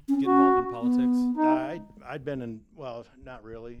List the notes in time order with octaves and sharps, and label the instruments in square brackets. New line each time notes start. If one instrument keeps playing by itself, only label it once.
[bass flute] C#4
[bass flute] C#4 [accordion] F#4
[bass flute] B3
[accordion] D#4